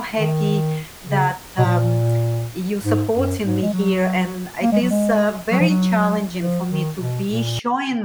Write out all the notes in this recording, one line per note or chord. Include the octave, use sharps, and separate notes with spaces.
D#3
C#3
B2
A#2
G#2
F#2
G#2
G#3
F#3
A#3
G#3
F#3
G#3
F#3
F3
F#3
F3
D#3
B2
A#2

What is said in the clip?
happy that um, you supporting me here. And it is uh, very challenging for me to be showing